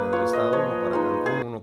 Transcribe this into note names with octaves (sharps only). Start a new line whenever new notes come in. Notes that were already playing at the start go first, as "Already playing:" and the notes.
Already playing: A#3 G#4 B4
F4 C#5
D#5
F3 C#5
G#3 D#4
G#4